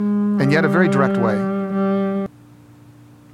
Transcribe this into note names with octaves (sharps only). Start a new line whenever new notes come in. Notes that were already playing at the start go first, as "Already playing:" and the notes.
Already playing: G#3
G3
G3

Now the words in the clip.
and yet a very direct way.